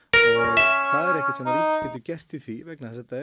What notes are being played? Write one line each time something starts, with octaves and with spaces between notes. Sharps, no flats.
A#4
C#4
E5
D#4